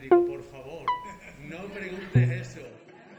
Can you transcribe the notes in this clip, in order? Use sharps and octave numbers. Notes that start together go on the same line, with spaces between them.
F4
B5
B2